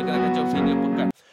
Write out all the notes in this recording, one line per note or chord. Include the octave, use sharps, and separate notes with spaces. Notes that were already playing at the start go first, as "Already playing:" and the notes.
Already playing: F#3 B3 F#4
F#3 B3 F#4
C#3 F#3 A#3
C#3 F#3